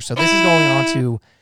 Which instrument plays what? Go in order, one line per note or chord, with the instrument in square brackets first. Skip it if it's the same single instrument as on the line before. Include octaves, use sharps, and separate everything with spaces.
[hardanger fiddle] E4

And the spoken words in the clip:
So this is going on to